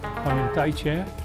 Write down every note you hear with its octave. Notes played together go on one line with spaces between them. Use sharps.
G#3
A#3
C3 C4 G#4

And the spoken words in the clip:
Pamiętajcie,